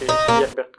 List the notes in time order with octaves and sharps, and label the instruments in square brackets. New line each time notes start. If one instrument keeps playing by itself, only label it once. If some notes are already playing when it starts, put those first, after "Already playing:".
[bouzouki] D#4
A#3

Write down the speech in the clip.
и Герберт